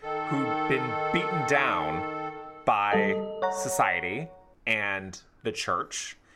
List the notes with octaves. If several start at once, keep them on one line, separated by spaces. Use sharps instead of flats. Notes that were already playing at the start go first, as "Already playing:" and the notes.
D#3 A4
G3 A4 D#5
C#5 F#5 A#5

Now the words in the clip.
who'd been beaten down by society and the church,